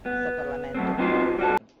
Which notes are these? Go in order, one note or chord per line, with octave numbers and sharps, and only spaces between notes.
B3
F#3 A3 C4
B3 C4 D#4 F4 F#4 C5
G3 F#4 A4